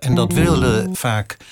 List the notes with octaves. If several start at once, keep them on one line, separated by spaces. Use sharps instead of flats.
F3
F3
F1 D#2 C#3 F#3